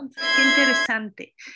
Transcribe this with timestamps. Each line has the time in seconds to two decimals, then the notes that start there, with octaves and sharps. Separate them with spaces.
0.21 E5 C6 G#6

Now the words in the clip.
Entonces, qué interesante.